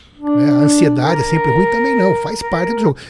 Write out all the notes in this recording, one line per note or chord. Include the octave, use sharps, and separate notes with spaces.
D4
A#4
A#4